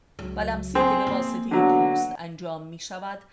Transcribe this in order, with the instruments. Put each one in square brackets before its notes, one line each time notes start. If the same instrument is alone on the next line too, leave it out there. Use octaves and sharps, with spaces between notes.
[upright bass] C#2 F#3
[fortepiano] C4 G#4
[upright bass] E3 A#3
[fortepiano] D3 F#3 [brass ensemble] B3 F#5